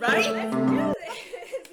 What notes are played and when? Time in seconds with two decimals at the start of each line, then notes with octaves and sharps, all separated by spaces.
0.08 A3
0.52 C3
0.68 G2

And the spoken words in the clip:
Right? Let's do this.